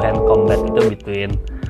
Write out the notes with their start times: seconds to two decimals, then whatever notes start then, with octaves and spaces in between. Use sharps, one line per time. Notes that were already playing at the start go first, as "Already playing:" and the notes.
Already playing: D#3 G3 C#4 C#5
0.10 A3
0.28 F3
0.46 F3
0.64 A3